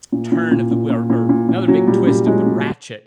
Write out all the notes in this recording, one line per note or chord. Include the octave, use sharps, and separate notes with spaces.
A#2
A#2
A#2
A#2
A#2
A#2
A#2
A#2
A#2 F#3
A#2 G3
A#2 G3
A#2 F#3 G#3
A#2